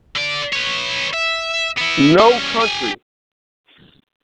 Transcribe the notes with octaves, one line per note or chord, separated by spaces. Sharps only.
D3 D5
B4 C#5
E5
B3 E4
G3 C#4
G4 G#5